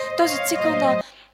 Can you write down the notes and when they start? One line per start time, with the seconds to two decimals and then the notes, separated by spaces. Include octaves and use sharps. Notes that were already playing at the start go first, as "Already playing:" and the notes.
Already playing: C5 D#5
0.22 C#5 F5
0.57 A2 F#3 A#3 C5 D#5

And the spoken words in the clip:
този цикъл на